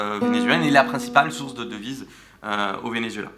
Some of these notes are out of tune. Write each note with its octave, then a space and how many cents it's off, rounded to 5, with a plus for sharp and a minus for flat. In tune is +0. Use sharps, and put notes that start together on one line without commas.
B3 -30